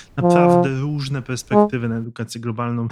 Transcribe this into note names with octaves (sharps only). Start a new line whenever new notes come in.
F3
G#3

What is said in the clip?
naprawdę różne perspektywy na edukację globalną.